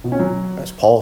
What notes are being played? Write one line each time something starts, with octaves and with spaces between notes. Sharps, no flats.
B2
C#4
F#3